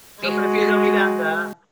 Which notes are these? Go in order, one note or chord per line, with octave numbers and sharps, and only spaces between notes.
G#3 F#4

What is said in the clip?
Yo prefiero milanga.